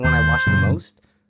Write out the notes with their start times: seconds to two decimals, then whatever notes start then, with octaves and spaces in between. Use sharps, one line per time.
0.04 D#2 C5
0.46 F#2 A#2 C#3